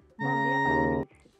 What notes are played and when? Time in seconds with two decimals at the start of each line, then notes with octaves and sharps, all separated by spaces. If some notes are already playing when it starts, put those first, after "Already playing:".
0.20 C#3 A#5
0.66 D#2